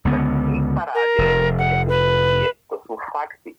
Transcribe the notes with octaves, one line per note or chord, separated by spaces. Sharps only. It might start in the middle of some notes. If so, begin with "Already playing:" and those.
C#2 D3 B3
A#4
F1
F#5
B4